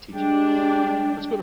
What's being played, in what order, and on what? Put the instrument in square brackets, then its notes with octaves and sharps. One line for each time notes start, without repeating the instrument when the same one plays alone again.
[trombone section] G3 G#3 [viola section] D4 [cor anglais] G5